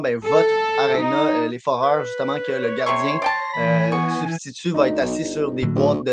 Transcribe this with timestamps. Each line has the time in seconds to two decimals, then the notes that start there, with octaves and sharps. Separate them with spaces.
0.25 A4
0.99 D#4
1.83 B4
2.39 C#5
2.86 C3 A3 C6 C#6
3.22 D5 G5 A5 A#6
3.53 E3 G#5 B5
3.92 B3 C#6
4.74 D2 D#4
5.01 B1
5.22 G1
5.63 A2 D3 F#3
5.75 D2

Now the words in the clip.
ben, votre arena, euh, les foreurs, justement, que le gardien euh, substitut va être assis sur des boîtes de